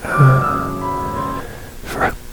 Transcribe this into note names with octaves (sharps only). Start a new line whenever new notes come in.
F#3 D6
G#1
E6
C#3 D#6
F#2
F#3 B5
G#1
C#3 C6